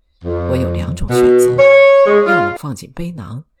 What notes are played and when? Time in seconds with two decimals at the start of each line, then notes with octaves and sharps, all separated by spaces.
0.24 F2
1.10 B2
1.59 C#5
2.06 G#3
2.26 F4